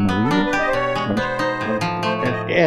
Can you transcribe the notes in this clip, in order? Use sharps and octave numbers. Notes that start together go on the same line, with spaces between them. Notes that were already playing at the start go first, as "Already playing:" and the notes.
Already playing: F#3
B3
A4
D4 A#4
B4
G4
D#5
C5
B2 C#5
G#3
B3 C5
D#4
A2
F3
A3 C5
C#5
A2
D#5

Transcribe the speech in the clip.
na Liga. Vamos, vamos, é, é